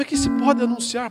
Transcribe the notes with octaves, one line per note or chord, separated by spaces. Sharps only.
C#4
A#3
A#3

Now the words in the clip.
é que se pode anunciar